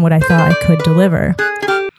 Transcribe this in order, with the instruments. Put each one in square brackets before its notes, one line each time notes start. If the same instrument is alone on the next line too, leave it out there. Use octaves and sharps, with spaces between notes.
[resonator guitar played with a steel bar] C5 [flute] G6
[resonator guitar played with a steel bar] B4
C5
D5
B4
[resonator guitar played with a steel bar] G#4 [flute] F#6
[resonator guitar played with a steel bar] G#4
[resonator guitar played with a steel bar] G4 [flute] F6